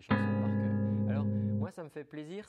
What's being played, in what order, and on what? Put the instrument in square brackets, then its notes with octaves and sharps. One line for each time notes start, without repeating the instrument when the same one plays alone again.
[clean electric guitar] C2 G#2 B3 C#4